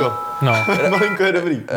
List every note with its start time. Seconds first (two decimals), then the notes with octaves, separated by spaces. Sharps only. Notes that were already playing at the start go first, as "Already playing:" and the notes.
Already playing: G#5 B5 E6
0.49 D7
0.94 B5 B6
0.97 F6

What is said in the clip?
Malinko. No. Malinko je dobrý.